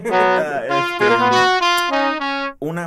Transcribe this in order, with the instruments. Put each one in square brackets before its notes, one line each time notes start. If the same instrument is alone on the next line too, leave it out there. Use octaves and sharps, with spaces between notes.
[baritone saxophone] F#3 [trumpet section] B3
[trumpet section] F4
[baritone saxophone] G#3 [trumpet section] F4
[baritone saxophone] A#3
B3
[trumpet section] F#4
F4
[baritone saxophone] C#4 [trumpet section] D#4
[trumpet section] C#4